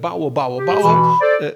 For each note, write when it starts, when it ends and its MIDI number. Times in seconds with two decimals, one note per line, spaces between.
0.57 0.82 67
0.83 1.12 47
0.83 1.12 52
0.83 1.20 83
1.20 1.36 69
1.20 1.36 72
1.20 1.36 74